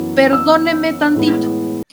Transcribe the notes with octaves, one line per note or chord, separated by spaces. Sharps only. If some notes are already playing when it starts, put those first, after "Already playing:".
Already playing: F#2 E3 B3
E6
A2 E3 G#3 B3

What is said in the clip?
Perdóneme tantito.